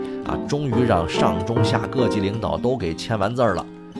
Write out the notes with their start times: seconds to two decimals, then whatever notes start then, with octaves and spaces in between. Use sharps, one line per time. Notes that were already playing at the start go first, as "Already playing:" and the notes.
Already playing: G4
0.30 F#3 A3
0.72 F#2 A4
0.93 A#4
1.14 F#3 A4
1.18 A3
1.35 A4
1.56 A2 A#4
1.98 F#3 C4 D#4 A#4